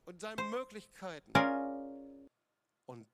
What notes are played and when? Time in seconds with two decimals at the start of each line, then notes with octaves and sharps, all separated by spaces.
0.38 C5
1.35 C#4 F4 G#4 A#4 C#5 D5